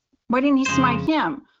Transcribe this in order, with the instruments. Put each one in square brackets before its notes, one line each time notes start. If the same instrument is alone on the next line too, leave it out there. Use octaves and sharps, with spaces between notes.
[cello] F2 C#3 [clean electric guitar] G#3 C5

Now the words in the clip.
why didn't he smite him?